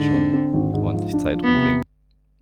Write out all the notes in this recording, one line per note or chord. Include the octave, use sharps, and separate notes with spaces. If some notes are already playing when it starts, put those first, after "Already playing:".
Already playing: G#2 D3
C4
C4
G#1
G#2
F3
D4
F3
B3
C3